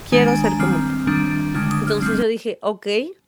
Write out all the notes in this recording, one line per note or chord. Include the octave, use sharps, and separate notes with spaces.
D#3 G#3 D4 G#5
G#5
A#5
D#3 G3 C4 F6
D#3 G3 D4
D3 G#3 D4 F6
D#6
F6
G3 C4 F6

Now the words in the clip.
Quiero ser como tú. Entonces yo dije, ok,